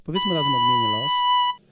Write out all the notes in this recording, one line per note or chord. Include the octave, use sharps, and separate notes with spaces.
B5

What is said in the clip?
Powiedzmy razem odmienię los.